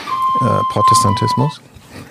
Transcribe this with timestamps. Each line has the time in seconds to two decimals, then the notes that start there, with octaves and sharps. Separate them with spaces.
0.07 D6
0.10 C6
1.06 B5
1.38 A5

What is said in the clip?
äh, Protestantismus?